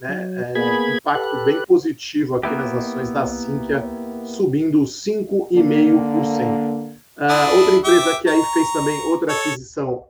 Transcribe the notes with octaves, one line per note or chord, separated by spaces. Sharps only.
F#3
A#3 B3 G#4 B5 G#6
G4 A4 B4 F#6
A#3 B3 E4 G4
D3 A#3
D4 E4 D#6
E5 G5 D6
A#5 C#6
A4 C#5